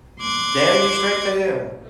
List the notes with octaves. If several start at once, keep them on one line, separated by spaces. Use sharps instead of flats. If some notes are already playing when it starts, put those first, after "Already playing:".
C6 D6 F#6 G#6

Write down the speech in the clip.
damn you straight to hell.